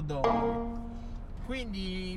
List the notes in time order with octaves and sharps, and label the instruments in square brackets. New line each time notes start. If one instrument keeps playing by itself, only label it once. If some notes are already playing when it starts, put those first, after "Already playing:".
[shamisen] A#3